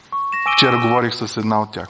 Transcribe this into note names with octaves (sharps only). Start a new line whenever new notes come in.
C#6
A#6 E7
G#5 D6 E6 D7 D#7 G7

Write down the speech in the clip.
Вчера говорих с една от тях.